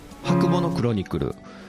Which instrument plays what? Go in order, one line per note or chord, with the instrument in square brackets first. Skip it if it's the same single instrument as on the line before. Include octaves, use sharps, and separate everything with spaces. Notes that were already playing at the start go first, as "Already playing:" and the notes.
[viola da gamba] C#3 F3